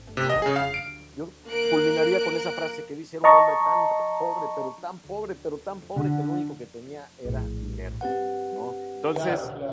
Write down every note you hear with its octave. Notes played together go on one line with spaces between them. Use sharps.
C3
D#5
C#3 G#4
F5
D7
A#3 A#4 F#6 D7
D#5 A5 A#5 C#6
D3
A#1 A2
C4 G4 B4 F#5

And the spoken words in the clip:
¿no? Yo culminaría con esa frase que dice, era un hombre tan pobre, pero tan pobre, pero tan pobre que lo único que tenía era dinero, ¿no? Entonces,